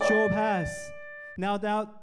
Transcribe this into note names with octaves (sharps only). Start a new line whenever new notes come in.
D5